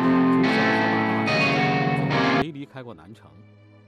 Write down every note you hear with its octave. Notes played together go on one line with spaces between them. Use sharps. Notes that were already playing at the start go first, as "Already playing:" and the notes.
Already playing: C3 F3 A3 C4
A2 F#3 A3 C#4
D#2 C#3 F#3 D#5
C#5
F#4
C2 C3 D#3 A#3 C#4 D#4
F4